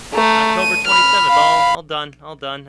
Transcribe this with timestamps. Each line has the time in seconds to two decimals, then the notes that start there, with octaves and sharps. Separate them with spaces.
0.14 A3 A#5
0.57 D#7
0.88 B5 F6
1.28 F5 B5